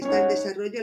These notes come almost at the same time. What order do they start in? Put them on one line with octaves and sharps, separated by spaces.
C#4 C#5 D#4 F#5